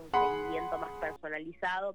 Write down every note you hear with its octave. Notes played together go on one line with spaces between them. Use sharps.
G#4 F#5 B5 C6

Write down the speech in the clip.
un seguimiento más personalizado